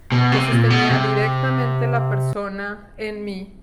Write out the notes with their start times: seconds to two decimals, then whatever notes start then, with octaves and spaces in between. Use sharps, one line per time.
0.12 B2
0.32 C3
0.52 A#2
0.70 B2
0.90 C3